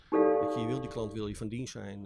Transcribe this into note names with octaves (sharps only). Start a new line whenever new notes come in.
D#4 G4 A4 D5 F5